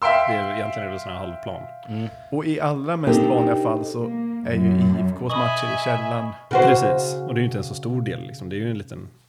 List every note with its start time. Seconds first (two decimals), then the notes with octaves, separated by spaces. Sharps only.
0.02 E5 F5 G5 C6 E6
3.07 C4 D4 D#4 G4 A4 A#4
4.00 A#3
4.46 F#2
5.29 D#5 E5 G#5 B5 C#6 D#6 F#7
6.51 C#3 F#4 C5